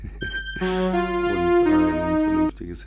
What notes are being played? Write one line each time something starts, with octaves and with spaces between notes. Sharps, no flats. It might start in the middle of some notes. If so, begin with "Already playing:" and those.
G6
F#3
F4
F4
D#4